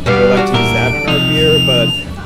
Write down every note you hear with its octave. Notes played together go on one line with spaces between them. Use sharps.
B2 G3 B3 F5
D4 F#4
A#2 E4 A#4 D7
C3 F3 D#4 F7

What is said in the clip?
We like to use that in our beer, but